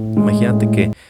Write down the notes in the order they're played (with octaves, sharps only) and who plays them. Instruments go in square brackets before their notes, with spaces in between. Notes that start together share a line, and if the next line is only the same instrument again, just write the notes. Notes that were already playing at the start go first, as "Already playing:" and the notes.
Already playing: [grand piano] A2
G#3
A2